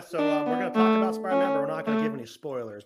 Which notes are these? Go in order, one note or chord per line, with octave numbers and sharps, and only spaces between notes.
D4
B3
A3
C#4
A3